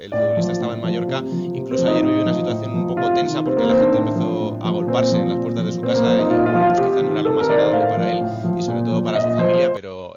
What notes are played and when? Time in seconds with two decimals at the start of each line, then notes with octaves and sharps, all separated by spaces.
0.12 A2 D5
0.37 F3
0.61 A2
0.84 F3
1.07 C3
1.32 F3
1.54 C3
1.71 C4
1.79 F3
1.87 D#4
2.03 A2
2.26 F3
2.49 A2
2.74 F3
2.97 C3 F4
3.22 D#3
3.45 C3 C4
3.57 A#3
3.69 D#3 C4
3.81 D4
3.93 A2
4.16 F3
4.40 A2
4.64 F3
4.87 A#2 C4
5.11 F3
5.35 A#2
5.58 F3
5.82 A#2 C4
5.94 A#3
6.06 F3 C4
6.19 D#4
6.30 A#2 F4
6.46 F4
6.55 F3
6.61 F4
6.78 C3 G4
7.01 D#3
7.25 C3 A4
7.40 A#4
7.49 D#3 D5
7.57 C5
7.72 A2 F5
7.97 F3
8.21 A2
8.44 F3
8.68 A#2
8.92 F3
9.15 A#2 D#5
9.38 F3 C5